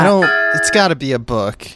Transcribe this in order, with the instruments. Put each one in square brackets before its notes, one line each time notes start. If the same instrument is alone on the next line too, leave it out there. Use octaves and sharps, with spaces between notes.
[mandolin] E4 G#4 F#5 [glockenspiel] F6 G#6 A6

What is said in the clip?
I don't. It's got to be a book.